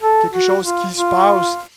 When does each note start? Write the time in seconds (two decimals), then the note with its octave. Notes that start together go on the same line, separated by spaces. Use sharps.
0.01 A4
0.32 F#4
0.64 F4
0.95 F4